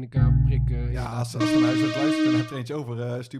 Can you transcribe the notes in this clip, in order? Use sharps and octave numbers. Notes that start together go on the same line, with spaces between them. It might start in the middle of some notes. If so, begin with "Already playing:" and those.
A#1 A#2 C#3
D#4 C#6 D6